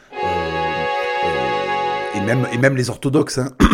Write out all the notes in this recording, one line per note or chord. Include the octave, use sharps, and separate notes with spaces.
F#4 G#4 B4 C#5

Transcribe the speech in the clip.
euh, et, même, et même les orthodoxes, hein,